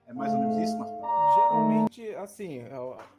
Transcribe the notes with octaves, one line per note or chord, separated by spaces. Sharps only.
G#2 A3 F5
D5 A#5
D#3 A3